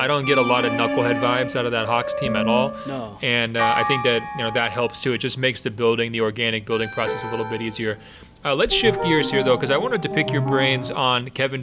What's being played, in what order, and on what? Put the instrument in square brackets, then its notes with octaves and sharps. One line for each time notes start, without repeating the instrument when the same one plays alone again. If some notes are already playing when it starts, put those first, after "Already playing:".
[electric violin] C4 D6
C#4 D5
[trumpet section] C#5 D5
[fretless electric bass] A3
[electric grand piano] G#5 C#6 D6 A#6 D7
[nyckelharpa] G5
[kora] A4 B4
[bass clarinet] G4
B2
A#4
C4
G#3
E3
D3
G4
G#3
C3
C#4
B2